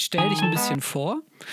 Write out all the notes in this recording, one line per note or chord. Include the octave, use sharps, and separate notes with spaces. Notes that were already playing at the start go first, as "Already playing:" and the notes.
D#3 G#4 G#5
G#5
A4 A5
G#3 B3